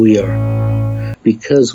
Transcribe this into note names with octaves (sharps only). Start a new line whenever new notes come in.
A1 C#4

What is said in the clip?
we are. Because